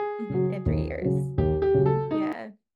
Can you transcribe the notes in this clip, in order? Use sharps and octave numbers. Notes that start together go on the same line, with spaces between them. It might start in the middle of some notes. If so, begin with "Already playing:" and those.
Already playing: G#4
C#3 F#3
D#2
C#3 F#3
D#2 G4
G4
C#3 F#3
A4
D#4